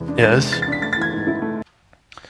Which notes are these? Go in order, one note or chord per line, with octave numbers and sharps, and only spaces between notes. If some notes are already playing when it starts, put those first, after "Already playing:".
Already playing: E2 C3 G#3
D4
G#3 A6
C3
E2 A6
A6
D4 B6
A3 A6
A6
E3 G#6
G#2
E4
A3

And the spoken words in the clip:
is